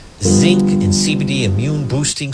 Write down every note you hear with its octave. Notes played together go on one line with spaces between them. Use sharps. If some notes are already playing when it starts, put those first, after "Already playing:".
G2 D3 F3 G3 B3 F4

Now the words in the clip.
zinc and CBD immune boosting